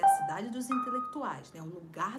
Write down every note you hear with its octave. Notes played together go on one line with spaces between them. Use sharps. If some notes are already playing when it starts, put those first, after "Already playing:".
G5
D#6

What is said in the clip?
a cidade dos intelectuais, né, o lugar